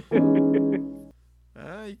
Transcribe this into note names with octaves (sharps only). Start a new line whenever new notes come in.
E3 G#3 C#4 D#4